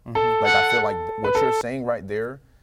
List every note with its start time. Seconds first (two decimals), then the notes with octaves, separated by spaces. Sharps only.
0.15 A4
0.45 F#5
1.24 B4
1.35 A4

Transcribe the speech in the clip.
Like i feel like th- what you're saying right there